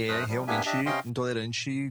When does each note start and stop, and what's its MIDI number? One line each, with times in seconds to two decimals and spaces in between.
0.09 0.25 42
0.09 0.25 57
0.09 0.25 72
0.09 0.25 87
0.09 0.25 89
0.09 0.25 90
0.29 0.45 53
0.29 0.45 55
0.47 0.62 58
0.47 0.62 59
0.47 0.62 62
0.47 0.62 67
0.47 0.62 76
0.47 0.62 80
0.66 0.80 62
0.66 0.80 67
0.66 0.80 75
0.66 0.80 76
0.66 0.80 81
0.86 1.00 48
0.86 1.00 61
0.86 1.00 75
0.86 1.00 77
0.86 1.00 79
0.86 1.00 84